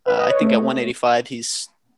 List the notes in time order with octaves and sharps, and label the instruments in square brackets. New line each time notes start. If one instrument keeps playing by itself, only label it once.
[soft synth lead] B4
D#5
C#5
A3